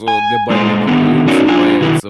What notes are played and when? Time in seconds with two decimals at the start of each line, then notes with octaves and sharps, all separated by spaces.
0.08 G#5
0.50 A#2 G#3 C5
0.87 D3 D#3 B3
1.27 C#4 D#4 F#4 A#4 C#5 D5
1.47 D4 F4 G#5
1.81 B2 D#3 E4 B4